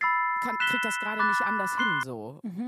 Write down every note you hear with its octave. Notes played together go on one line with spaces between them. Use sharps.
B5 E6 A6 C7
F#6 B6 E7 G7
B5 D6 F#6 A6
C6 F#6 C7 G7